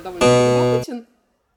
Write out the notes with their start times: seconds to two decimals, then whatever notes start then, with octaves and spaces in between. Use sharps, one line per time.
0.21 B2